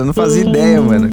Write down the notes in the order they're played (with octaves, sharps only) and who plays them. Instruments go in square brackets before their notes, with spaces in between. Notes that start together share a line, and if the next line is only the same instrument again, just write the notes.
[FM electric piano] A3
A3
A3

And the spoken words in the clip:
Eu não fazia ideia, mano.